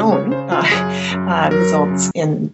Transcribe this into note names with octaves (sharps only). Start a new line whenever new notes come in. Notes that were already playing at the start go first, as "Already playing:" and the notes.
Already playing: C#3
C#5
C#3 C5
F4
F#2 G#4
F#2
F#3 A#4
C#3